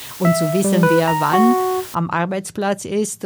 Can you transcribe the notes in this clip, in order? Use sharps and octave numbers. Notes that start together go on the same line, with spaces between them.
E5
G3
B4
A#5
F#4